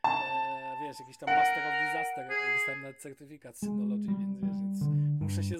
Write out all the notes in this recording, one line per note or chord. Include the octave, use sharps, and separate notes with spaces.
A5
A#4 F#5
G#4
G#3
G3
G3
D3
G2